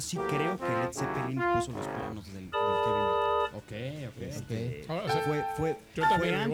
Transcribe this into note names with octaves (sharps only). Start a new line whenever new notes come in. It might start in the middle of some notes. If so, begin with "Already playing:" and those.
E3 F#3 A3 A#3 G4
F2 F3 C4
D#2 C#3 F#3 E4 G4 G#4
F4
G#1 C#3
G#4 A#4 D5 A5 B5 D#6
A4 G5
A5 F6 A6
A4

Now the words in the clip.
sí creo que Led Zeppelin puso los planos del, del heavy metal. Ok, ok. Este, Ahora, o sea, fue, fue, Yo también, fue mi